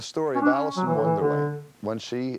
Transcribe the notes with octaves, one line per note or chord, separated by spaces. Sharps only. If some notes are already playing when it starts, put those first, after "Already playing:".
C#4
D4
C#4
F#3
E3
D3
E3
D3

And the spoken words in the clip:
story of Alice in Wonderland when she,